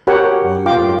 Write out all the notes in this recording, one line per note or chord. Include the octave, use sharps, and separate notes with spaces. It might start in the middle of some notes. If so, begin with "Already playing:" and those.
F#4 G4 A#4 C#5 F#5 G5
F4 F5 G5 D6